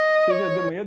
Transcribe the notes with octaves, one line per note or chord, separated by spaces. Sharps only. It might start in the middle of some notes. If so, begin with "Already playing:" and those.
Already playing: D#5
C#5